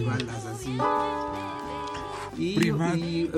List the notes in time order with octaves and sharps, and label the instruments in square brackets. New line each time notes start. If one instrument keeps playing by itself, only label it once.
[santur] D4 G#4 B4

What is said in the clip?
balas, así. Y,